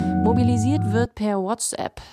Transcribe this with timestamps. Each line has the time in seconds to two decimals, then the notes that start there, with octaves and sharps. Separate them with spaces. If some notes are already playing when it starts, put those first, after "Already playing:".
Already playing: F2 D#3 F#3 A#3 F#5
0.32 G#2
0.76 F3 G#3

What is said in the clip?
Mobilisiert wird per WhatsApp.